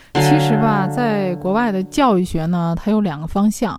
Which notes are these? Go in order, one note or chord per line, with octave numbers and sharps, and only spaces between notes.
D3 F#3 F5 G#5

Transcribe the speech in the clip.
其实吧，在国外的教育学呢，它有两个方向。